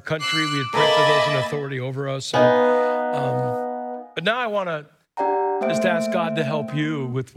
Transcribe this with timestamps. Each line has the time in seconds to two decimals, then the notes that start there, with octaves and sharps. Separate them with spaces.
0.21 D6 E6 F#6 C7
0.73 A#3 A4 B4 D#5 E5 G#5 B5 A6
2.34 B3 D#4 B4 F5 G#5
5.17 D4 G4 D5 F#5 G5 A#5
5.61 A3 A#3 C5 E5 G5 D7
6.68 A#3